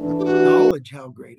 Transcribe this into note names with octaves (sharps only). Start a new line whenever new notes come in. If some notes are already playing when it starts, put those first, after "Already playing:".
Already playing: E3 A3 D4
G4
F#4